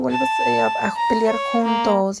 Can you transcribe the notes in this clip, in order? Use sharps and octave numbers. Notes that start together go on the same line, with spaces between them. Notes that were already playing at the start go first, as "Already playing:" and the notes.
A5
A#5
C#5
A#3